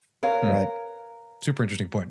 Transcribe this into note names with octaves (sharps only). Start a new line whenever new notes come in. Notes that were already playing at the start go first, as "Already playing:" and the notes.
A#4 B4 C#5 F5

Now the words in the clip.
Right super interesting point.